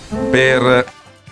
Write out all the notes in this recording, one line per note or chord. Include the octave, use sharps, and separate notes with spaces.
A3 C4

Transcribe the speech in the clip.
per